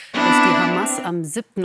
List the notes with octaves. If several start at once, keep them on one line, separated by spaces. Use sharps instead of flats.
B3 C4 D4 E4 B4
C4